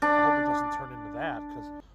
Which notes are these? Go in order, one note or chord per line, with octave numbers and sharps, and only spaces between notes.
D4